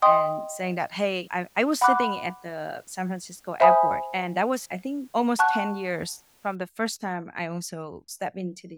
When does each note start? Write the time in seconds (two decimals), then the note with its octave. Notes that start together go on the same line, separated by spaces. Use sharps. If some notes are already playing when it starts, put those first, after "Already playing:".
0.02 D#5 G5 C6 D#6
1.81 F#5 B5 D6 F#6
3.60 C5 E5 G#5 B5 D#6
5.39 F#5 A5 C#6 F#6